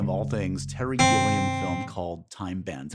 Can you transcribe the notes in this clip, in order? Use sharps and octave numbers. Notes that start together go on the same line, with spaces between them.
F#1 C#3 G#3
G2 C3 D#3 C4